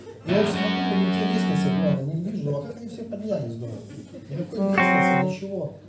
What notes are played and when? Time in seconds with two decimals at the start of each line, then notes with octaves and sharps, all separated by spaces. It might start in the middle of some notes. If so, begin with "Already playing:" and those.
0.29 E2 A2
0.53 F#2 F#4
4.56 G3
4.78 F#3 C4 F#4